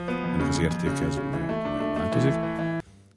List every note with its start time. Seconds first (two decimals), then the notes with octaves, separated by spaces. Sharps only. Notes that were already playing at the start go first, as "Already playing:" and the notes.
Already playing: F3
0.08 B3
0.24 F2
0.40 C#3
0.55 F2
0.71 F2
0.86 C#3
1.02 C#3
1.17 C#3
1.33 E3
1.49 A3
1.65 D4
1.80 A3
1.96 A3
2.12 E3
2.27 A3
2.43 E3
2.59 E3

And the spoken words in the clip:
Ennek az értéke ez nagyon komolyan változik.